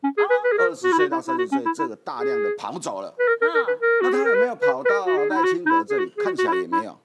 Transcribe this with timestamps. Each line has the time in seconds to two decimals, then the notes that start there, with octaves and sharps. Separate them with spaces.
0.03 C#4
0.17 G#4
0.30 B4
0.44 B4
0.52 G#4
0.58 A#4
0.84 F#4
0.92 E4
0.99 F#4
1.12 E4
1.27 E4
1.38 F#4
1.52 C#4
1.65 E4
1.79 E4
2.20 G#4
3.19 B4
3.28 A#4
3.41 A#4
3.55 A#4
3.67 B4
3.81 A#4
4.01 F#4
4.13 G#4
4.24 A#4
4.35 B4
4.62 B4
4.85 B4
4.89 A#4
5.05 F#4
5.17 G#4
5.30 D#4
5.36 E4
5.44 F#4
5.66 D#4
5.70 E4
5.90 G#4
5.98 F#4
6.17 G#4
6.25 F#4
6.38 F#4
6.47 E4
6.52 F#4
6.72 E4